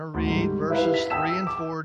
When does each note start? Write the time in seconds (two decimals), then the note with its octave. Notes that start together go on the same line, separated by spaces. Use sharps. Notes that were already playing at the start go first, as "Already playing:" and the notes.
0.14 D2
0.27 G#2 G3
0.70 E4 G4 B4 E5 F5
0.94 B6
1.10 G5 D#6 E6 B6 E7
1.47 D6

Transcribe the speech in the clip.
to read verses 3 and 4